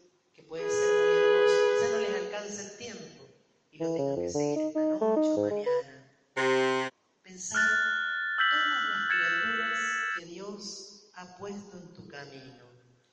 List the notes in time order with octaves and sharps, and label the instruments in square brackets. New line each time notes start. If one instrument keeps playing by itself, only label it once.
[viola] G#4 B4
[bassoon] E3
C#3
F2
D3
D#4
D#4
A3
D#4
G#2
G#3
B4
[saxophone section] C3
[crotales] F6 F#6 A6
E6 G6 B6 F#7
G#6 A6 C#7 E7